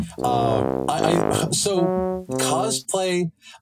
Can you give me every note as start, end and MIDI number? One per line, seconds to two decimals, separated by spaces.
0.18 0.89 36
0.98 1.47 32
1.75 2.19 54
2.30 2.75 48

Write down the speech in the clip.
Uh, I, I so cosplay